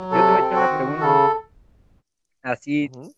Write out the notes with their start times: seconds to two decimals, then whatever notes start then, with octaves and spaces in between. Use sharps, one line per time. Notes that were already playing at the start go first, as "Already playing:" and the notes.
Already playing: F#3
0.12 C3 A4
0.41 C4
0.56 F#4
0.71 D#3
1.01 C#3 A4